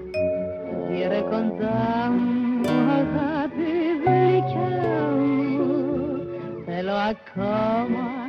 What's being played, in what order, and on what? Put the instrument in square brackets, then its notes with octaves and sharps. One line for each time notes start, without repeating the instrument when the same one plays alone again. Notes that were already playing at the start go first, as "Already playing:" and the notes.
[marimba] D#5
[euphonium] F2
[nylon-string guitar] D#3 D5
[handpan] C3 [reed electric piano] F#5
[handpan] A4
[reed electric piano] F4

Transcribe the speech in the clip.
Γύρε κοντά μου αγάπη γλυκιά μου. Θέλω ακόμα